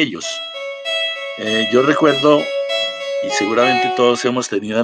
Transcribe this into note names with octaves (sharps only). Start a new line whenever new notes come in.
E5
C#5
E5
C#5
E5
C#5
E5
C#5
E5
C#5
G#4
F#4